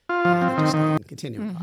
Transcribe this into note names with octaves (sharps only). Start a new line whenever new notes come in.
F4
F3
C4
D#3
D#3